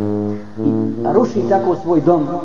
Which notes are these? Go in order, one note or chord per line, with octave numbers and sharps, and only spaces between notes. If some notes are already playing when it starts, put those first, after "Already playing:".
Already playing: G#2
A2
A#2
A#2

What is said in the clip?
I ruši tako svoj dom,